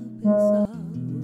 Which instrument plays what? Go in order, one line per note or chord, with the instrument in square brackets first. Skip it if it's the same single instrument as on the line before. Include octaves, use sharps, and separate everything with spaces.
[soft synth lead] G#3